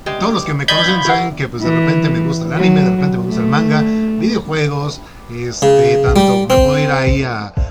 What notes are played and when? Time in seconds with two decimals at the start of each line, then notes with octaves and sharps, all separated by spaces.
0.06 G#3 G4
0.68 G#3 D5 D#5 B5 G6 G#6
0.85 F3 B3
1.05 E4 G4 A#4 F#5
1.62 E3
2.56 F#3
3.28 A3
5.62 C#3
6.16 G3
6.50 C4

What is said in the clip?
todos los que me conocen saben que pues de repente me gusta el anime, de repente me gusta el manga, videojuegos, este, tanto me puedo ir ahí a,